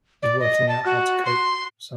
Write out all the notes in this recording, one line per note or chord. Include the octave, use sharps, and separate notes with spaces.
D5
D#5
A5
F#4
C6